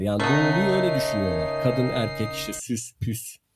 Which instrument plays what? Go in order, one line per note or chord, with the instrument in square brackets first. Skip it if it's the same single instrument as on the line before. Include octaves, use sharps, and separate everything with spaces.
[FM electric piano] C#3 A#4 [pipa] F#3 A3 [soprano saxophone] C#4 [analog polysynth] D#4 C7